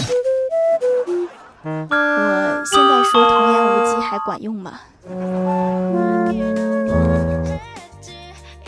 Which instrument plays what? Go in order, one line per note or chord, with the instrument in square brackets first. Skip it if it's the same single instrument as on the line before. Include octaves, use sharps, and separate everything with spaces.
[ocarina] B4
C5
E5
B4
F4
[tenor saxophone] D#3
[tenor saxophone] D4 [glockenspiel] D6 F6 G#6
[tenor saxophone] G4 [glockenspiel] D#6 F#7
[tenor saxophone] A#3 [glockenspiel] A5 C#6 D#6
[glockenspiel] C6
[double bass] F#3
[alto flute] A5
[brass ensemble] A3 [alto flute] F4
[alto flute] C#5
[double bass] E2